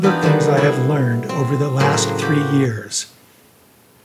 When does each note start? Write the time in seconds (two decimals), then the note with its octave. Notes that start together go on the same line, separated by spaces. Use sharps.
0.03 E3 B3 D4 D#4 F4 G4
0.22 D3 D#3 F#3 G3
0.57 B2 E4
1.29 C4
1.80 A2 C#3 F#3 A#3 C4
2.21 F#4 G4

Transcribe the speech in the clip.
the things I have learned over the last three years.